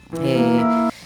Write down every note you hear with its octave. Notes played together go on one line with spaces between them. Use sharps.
E3
A#3
E4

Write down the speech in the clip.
eh,